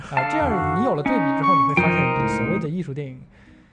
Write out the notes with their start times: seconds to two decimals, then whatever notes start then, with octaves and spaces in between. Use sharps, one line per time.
0.17 D3 F5 A5
0.49 F#4
1.06 C#4 D#4
1.42 C#6
1.77 F1 F#2 F3 D#4 A#4 C5 G5
2.16 C#2 A2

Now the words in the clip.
啊，这样你有了对比之后，你会发现所谓的艺术电影，